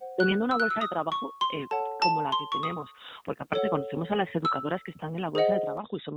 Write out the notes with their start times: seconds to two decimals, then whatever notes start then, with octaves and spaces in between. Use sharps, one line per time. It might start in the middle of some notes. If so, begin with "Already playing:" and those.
Already playing: C5 F#5
0.20 F#6
0.51 E6
0.60 F#6
0.70 E6
0.81 D#6
1.12 C#6
1.41 C6
1.71 A4 C#5 F#5 A5
2.02 A5
2.32 C6
2.52 C#6
2.63 D#6
3.53 A4 C#5 F#5
4.45 E6
5.35 G#4 C5 D#5 F#5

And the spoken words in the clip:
teniendo una bolsa de trabajo eh, como la que tenemos, porque aparte conocemos a las educadoras que están en la bolsa de trabajo y son